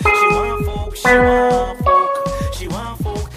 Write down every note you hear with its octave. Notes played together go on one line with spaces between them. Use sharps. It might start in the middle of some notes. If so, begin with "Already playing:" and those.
G#4
B3
C#5